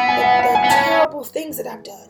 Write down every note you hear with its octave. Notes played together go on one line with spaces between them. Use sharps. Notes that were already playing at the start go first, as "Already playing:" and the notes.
Already playing: B3 E5 F#5
G#5
F#5
F#5
G#5
B3
C#4 A5